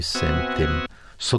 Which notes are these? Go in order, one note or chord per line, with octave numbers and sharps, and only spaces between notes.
B3 C4 F#4 E5 F#5 G#5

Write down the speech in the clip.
vsem tem. So